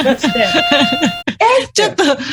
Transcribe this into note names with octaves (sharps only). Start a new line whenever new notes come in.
F5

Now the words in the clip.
して、ちょっと、